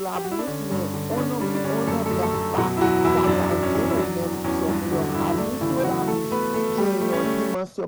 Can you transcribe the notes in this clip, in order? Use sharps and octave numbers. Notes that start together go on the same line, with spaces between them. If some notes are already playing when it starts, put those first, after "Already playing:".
G4
F#4
E4
D4
D3 C#4
G2
D3
D4
D3 C#4
G3 D4
D4
D3 C#4
F#2 A3 A4
A3 A4
F#2
A3 A4
F#2
B2 F#3 F#4
E4
E2 F#3 F#4
E2 E3 E4
F#2 D4
F#2
C#4
E3
E4
F#3 D4
E2
E2 C#4
G2 D4
D3 F#3 F#4
F#4
G2 E3 E4
E4
A3 D4
C#3 E3 E4
E3 F#3 F#4
A3 A4
A3 B3 B4
A3 A4
G3 A3 G4
A3
C#4
A3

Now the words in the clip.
la bouche, mais on n'embrasse pas sa voisine ou même son meilleur ami sur la bouche. Gagne une dimension